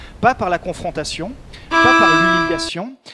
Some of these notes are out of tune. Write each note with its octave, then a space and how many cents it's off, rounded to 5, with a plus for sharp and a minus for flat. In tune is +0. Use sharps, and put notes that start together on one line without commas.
E4 +0 D6 +0